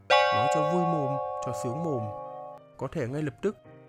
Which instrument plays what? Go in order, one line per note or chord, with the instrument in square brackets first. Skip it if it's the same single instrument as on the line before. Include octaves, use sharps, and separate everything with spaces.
[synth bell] C5 D5 F#5 G#5 C#6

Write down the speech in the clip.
nói cho vui mồm, cho sướng mồm. Có thể ngay lập tức,